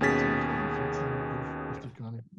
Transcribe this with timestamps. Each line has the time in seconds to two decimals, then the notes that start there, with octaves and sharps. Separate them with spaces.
0.01 D#2 B2 C#4 G#4 A6 B6